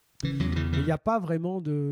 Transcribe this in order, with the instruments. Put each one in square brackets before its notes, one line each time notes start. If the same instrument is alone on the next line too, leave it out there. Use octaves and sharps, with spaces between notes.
[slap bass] C#3 E3
E2 F#3
F#3
C#3 E3
C#3 E3